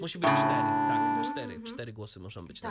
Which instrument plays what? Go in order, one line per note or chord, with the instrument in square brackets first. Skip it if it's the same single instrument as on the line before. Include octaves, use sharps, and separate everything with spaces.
[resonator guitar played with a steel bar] A2 C#3 [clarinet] D4